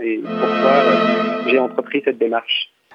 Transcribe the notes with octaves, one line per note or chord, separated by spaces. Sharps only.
F3 A3 B3 D#5 E5